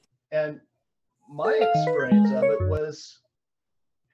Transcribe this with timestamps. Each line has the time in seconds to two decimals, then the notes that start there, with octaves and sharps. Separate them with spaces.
1.45 A4
1.61 F5
1.75 D#3
1.87 B4
1.99 G6
2.11 G#3
2.25 A#4
2.42 C#5
2.60 F#2